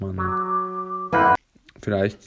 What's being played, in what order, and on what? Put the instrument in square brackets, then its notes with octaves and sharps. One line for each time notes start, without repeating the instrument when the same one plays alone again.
[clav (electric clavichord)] F#3 [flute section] D6
[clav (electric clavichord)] F2 A#3 C5 [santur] E4 F#5 C6 [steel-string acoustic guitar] B4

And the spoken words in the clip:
man vielleicht